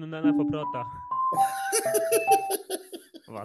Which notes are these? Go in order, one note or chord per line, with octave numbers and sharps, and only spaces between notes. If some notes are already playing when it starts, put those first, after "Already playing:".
D4
B5
C6
G5
E5
E7
G5